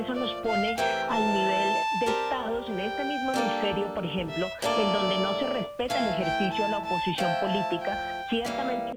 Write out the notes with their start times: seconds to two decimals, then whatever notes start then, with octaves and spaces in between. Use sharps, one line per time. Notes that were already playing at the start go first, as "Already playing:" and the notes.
Already playing: A#2 F3 A3
0.15 D5
0.46 F5
0.78 E3 A3 C4 G4 A#4 G5
1.11 A5
2.06 G3 C4 G4 A#4
2.70 G5
3.34 G3 A#3 D4 A4
4.29 E5
4.61 A2 G3 A#3 D4 A4 D5
5.89 E3 A3 E4 F5
6.22 G5
6.54 A5
6.86 A5
7.17 F3 A3 E4 G5
7.49 A5
7.82 G5
8.45 E3 G3 A#3 F5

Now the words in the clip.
eso nos pone al nivel de estados en este mismo hemisferio, por ejemplo, en donde no se respeta el ejercicio a la oposición política. Ciertamente en